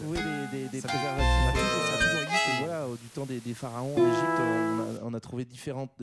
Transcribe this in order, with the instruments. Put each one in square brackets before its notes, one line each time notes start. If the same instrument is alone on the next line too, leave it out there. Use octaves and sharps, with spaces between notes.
[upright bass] G#3 [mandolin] G#4 F#5
[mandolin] F4 [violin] G5
[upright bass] B1 [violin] C5 A5
[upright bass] E3 [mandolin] C4 A4 C5 [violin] D#5
[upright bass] C4 [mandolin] G6
[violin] G#4 E5
[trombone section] E3 E4 [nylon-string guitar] F4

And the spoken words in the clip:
trouvé des, des, des Ça fait- préservatifs. on a toujours- ça a toujours existé. Voilà, au- du temps des, des pharaons en Égypte, on a, on a trouvé différentes